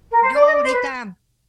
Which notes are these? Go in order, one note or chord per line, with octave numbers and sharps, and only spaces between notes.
A#4
C5
D5
D#5
D5
C5
B4